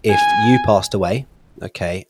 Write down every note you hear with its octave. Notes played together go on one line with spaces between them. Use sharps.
G#5